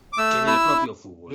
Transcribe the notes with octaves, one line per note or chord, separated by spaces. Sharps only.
D6
A3 E6
E4 E6